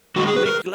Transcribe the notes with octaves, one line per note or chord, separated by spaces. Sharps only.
D#3 G#3 F#4
G#4
B4
A#4